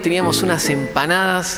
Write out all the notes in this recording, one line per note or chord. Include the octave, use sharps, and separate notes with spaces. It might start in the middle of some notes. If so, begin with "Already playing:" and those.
A1 E3 A3 G#4 D6 A#6
A3 A4 C5 B6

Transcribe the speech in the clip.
teníamos unas empanadas,